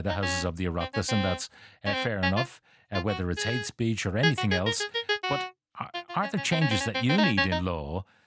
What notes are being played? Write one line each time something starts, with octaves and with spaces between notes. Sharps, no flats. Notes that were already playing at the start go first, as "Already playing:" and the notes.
D#4
C#4
C4
C#4
C4
C#4
C4
C#4
F4
F4
F#4
G#4
G#4
F#4
G#4
A#4
G#4
A#4
G#4
F#4
F4
F4
C#4
C#4
C4
C#4
C4
C#4
C4
C4
D#4
C#4
C#4
D#4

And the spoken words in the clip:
the houses of the Oireachtas, and that's uh, fair enough, uh, whether it's hate speech or anything else. But are, are there changes that you need in law